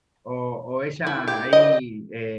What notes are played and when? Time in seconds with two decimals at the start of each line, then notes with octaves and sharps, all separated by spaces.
1.07 E4
1.28 G4
1.53 D#5